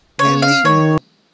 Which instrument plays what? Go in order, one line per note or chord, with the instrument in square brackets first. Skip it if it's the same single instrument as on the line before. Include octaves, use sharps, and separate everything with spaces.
[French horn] C#3 [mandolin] C#5
[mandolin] F5
[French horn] D#3 [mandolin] C#5